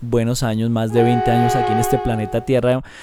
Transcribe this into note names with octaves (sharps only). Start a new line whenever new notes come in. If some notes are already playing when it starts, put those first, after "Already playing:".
F#4 G#4